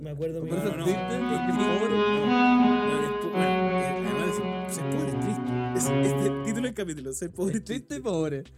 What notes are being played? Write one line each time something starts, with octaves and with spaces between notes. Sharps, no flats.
E3
F#3
B3
G#3
G#3
B3
G#3
F#3
F#3
G#3
F#3
C#3
B2
B2
C#3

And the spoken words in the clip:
Me acuerdo ¿Por mi mamá. es triste? ¿Porque es triste. pobre? No. No, es po- bueno, es- además de ser, ser pobre, es triste. Es, este el título del capítulo, ser pobre, Es triste y pobre.